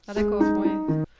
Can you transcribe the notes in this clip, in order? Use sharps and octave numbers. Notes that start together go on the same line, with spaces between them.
G#3
D#4
D#4
D#3